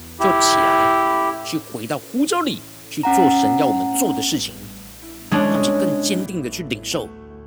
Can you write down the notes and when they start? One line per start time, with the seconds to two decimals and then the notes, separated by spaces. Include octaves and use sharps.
0.19 E4 G4
3.03 C#4 F#5 A#5
5.31 G#3 C#4 D4